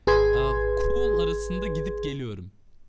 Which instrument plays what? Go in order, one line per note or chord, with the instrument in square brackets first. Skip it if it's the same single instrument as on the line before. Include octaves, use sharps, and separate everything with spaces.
[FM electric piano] G#1 G#4 B4 C6 G#6